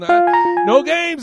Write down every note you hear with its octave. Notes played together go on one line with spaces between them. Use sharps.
F4 F5
G#5
A#5
F4
G#5